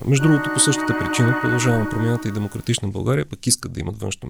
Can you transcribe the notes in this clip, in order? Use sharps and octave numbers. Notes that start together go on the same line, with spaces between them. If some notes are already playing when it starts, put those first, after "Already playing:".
D4 D#4 F#4 F#6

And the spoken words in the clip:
Между другото, по същата причина продължаваме промяната и демократична България, пък искат да имат външно